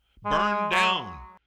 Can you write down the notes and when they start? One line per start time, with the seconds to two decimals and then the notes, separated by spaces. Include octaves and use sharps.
0.25 G#3
0.71 F#3